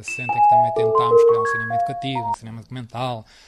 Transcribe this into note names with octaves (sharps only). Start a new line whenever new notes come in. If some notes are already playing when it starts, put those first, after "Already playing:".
E7
G#5
E5
A4
C6
A#4
C#6
G#6
F5
A#5